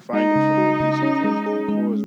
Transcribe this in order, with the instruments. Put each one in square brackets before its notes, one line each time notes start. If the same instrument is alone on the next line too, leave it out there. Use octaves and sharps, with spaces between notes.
[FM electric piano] G#3 [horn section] D#4
[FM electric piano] C#3
F#4
C#3
C#4
G#3
G#4
G#3